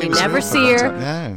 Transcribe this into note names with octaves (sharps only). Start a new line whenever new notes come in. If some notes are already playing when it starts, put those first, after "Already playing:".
Already playing: E3
G#3 E6 F#6
G2
C4 D#6 F6
F3